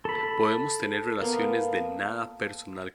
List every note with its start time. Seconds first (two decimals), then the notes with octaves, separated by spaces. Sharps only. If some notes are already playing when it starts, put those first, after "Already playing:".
0.05 A4 B5
1.21 A#3 B3 F5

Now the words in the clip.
Podemos tener relaciones de nada personal